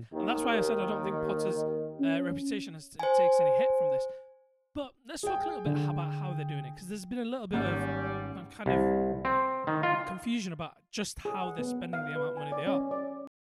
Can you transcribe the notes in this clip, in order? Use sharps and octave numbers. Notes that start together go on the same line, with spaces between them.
D#2 D#3
C#4
C5 G#5
G#4 G5
D3
G#1 G3 A#3 C#4 F#5
C2
C4
D#3
F4
G#4
F#5
B3
F5
B4
G#5
D5
C#4
D5